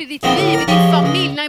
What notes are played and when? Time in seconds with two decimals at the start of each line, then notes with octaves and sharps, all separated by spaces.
0.23 A#2 D#3 F3 G#3 B3 C4
0.36 A2 D3
0.53 A#4 D5
0.68 F3 G#3 D4 G4 C#5
1.02 C#2 G#3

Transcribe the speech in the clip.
i ditt liv, i din familj, när